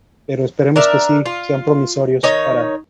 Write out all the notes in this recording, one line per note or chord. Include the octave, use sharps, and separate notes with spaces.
D4 A#4 E5
F4
D#3 D#4 C#5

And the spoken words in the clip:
pero esperemos que sí sean promisorios para,